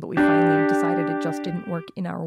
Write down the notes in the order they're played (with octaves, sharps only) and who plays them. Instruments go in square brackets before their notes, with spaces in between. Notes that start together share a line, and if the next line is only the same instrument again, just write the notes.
[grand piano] D4 [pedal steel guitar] G4